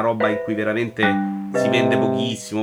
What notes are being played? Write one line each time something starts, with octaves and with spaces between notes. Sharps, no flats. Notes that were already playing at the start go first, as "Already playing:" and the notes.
B4 C5 E5 B5
G3 D4 F#6
C3 G4 B4 D#5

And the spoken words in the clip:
roba in cui veramente si vende pochissimo,